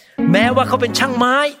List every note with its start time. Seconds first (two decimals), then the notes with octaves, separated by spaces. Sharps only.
0.18 A#3 C#4
0.43 G#2
0.66 G#2
0.89 F#3